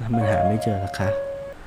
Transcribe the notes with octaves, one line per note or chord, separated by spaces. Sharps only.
F5
C#5
D#5
F5
C#5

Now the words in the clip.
มันหาไม่เจอล่ะคะ